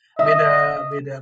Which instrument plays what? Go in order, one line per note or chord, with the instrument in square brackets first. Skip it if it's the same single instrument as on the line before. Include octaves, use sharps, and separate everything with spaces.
[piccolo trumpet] D#5 [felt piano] E5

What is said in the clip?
beda beda